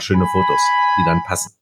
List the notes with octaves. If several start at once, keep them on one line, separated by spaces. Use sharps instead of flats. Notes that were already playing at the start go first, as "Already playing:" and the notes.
G#5 B5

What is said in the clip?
schöne Fotos, die dann passen.